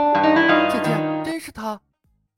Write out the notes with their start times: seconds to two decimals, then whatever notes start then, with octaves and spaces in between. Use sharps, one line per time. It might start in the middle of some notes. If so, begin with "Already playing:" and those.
Already playing: D4
0.15 G2
0.23 D#4
0.36 E4
0.48 G2 D#4 F4
0.84 D#3